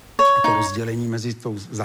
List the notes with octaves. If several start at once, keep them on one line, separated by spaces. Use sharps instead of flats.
C#5
D#4